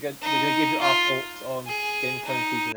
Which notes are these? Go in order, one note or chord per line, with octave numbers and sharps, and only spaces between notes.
D#4
F4
G#4
D#4